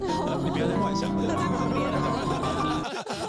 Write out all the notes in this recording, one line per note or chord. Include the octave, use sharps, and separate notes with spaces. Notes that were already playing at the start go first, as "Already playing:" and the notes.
Already playing: F1
F3 A#5
C#3
F#2
A#3
G3 B5
E3
G2
G2
C#6
F#3 C6
D3 C6
D2 C#6
D2 C6
C6
C3 B5
E2 C6
F1 D6
D#3 D6